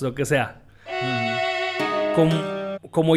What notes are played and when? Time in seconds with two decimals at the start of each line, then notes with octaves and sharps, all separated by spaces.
0.89 F#4 E5
1.79 G#3 D#4
2.31 G3